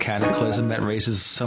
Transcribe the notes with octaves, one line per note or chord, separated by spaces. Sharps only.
D4 D#4 B4 D#5 G#5 C#6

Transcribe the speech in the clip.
cataclysm that raises so